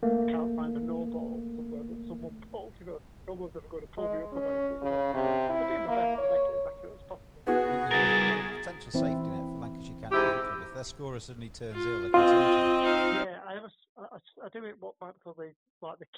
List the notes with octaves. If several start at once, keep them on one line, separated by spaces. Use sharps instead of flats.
A3 A#3
G#3
C#4
C#3
C3
E4
A#3
C#5
B3 F#4 G#4
E4 A#4 A6
E3 C4 E4
G#2 E4 G4
F4
C4 F4 D#5
D#4 F5